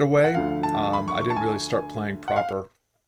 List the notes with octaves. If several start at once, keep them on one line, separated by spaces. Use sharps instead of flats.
F#5
D2 D3 F3 F5
A5
B5
C#6
C#6
A5
G#5
F#5
F5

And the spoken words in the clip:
away. Um, I didn't really start playing proper